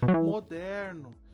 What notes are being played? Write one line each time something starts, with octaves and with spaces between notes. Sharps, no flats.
B2
F#3
E3